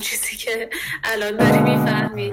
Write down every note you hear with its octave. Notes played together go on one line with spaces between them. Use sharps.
B2 D3 G#3 A#3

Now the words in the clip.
چیزی که الان داری می‌فهمی.